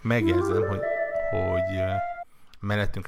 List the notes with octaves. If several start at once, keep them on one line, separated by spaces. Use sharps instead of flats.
E4
F4
G4
A4
D5
E5
D5
E5
F5